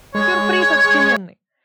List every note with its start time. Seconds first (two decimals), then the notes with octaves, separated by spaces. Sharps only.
0.15 G#3 C#5